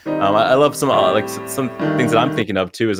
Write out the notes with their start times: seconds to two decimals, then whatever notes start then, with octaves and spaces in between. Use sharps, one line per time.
0.06 D#3 G3 C4 D#4
0.92 A2 G3 C4 G4
1.80 G2 D#3 A3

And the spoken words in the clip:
Um, I, I, love some uh, like some things that I'm thinking of too is